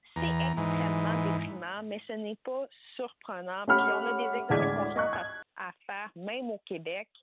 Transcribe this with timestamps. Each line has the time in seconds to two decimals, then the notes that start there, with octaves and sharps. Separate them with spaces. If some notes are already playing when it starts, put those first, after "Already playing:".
0.16 E2 A#5
0.57 G#2 E3
3.68 A3 C#4 G4 F#5 B5 F6
4.50 D2 A2 G#3 D5 G#6 B6
4.96 D#5 C#6 F#6
5.13 G#6